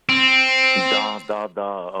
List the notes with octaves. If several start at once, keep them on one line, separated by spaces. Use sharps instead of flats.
C4